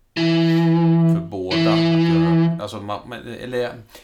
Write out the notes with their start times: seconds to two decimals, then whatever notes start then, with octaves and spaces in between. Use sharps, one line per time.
0.17 E3
1.51 E3